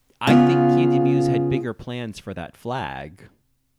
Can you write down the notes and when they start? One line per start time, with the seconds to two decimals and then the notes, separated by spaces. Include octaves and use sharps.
0.27 C#3 B3 F4